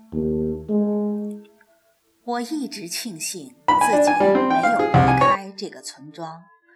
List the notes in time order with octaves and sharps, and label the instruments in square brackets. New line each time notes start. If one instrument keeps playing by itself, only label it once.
[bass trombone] D#2
G#3
[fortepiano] B5
G#5
D4
G#5
G3
C4
G5
F5
G#4
C2
G#5
C#5